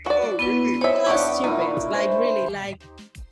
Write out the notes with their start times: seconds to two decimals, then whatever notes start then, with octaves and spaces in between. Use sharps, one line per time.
0.06 F#4 D5
0.39 B3 E4 B4
0.81 C4 C#5 E5
1.06 B3 D4 E4 G4 D5 F#5 C#6
1.44 A#2 D#4 E4
1.90 E3 C5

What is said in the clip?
Oh, really? So stupid, like really, like.